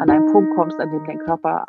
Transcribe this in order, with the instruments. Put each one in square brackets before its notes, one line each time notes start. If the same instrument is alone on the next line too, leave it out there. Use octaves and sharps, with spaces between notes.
[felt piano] D#4